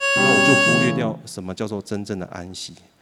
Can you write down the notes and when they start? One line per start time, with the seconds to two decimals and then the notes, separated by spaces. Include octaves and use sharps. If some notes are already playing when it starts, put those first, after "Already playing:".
Already playing: C#5
0.16 B2 G3 C#4 G4
0.65 C#3 E3 A3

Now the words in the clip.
那我就忽略掉什么叫做真正的安息。